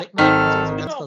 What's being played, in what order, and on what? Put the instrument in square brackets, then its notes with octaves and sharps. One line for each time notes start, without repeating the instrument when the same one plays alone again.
[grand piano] G#1 C5 B6 [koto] D#3 [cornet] A4 [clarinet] F6